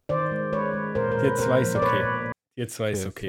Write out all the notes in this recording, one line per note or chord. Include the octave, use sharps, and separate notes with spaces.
D#3 C5 D5
G#3
G#3 B4 C#5
G#3
A#2 A#4 C5
A#4
A#2
B4
A#2 A#4 C5
F3
D5
A#2 B4 C#5
A#2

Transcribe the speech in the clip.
Tier 2 ist okay. Tier 2 ist okay.